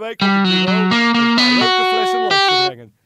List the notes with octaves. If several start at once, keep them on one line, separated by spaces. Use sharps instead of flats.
G3
F#3
F#3
A#3
A#3
B3
F#4
G4
F#4